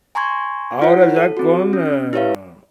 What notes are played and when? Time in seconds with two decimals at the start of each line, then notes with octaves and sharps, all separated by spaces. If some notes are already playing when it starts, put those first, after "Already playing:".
0.15 G#5 A#5 C6 C#6 G#6
0.81 E4 F4 C5 C#5 F#5
1.16 A4
1.37 C4 F#4
1.73 C#4
2.13 E4 G4 B4 C#5 E5 F5